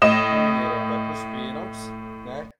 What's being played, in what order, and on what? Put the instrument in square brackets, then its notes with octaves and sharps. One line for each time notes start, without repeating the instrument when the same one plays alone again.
[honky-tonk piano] A2 D#5 E7